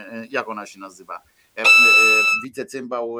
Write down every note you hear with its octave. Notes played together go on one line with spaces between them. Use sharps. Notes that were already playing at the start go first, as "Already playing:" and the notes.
E6